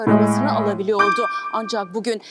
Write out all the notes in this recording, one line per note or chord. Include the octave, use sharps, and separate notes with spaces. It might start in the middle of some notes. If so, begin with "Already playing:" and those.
A2 G#3
D6 G6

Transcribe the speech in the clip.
arabasını alabiliyordu. Ancak bugün